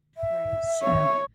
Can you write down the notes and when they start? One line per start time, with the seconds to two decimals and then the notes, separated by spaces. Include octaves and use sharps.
0.17 E5
0.82 C#5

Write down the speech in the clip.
Right. So